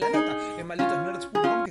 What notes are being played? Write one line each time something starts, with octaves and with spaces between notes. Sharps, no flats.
A#4
D#4 G#4
C#4 F4
G#4
C#4 F4